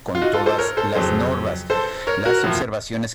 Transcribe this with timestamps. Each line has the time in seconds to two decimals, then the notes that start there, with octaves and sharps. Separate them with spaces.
0.15 F4
0.22 D#4 F#4
0.33 F4 A4
0.46 A4 C5
0.58 A#4 C#5
0.77 A4 C5
0.95 F2 C#3 F#3 A4 C5
1.70 A4 C5
2.07 A#4 C#5
2.25 F#4 A#4
2.44 A2 F3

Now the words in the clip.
con todas las normas. Las observaciones